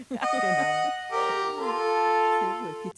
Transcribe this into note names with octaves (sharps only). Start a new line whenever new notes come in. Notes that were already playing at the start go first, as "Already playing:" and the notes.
D#5 F#5
G4 A#4
F4 A4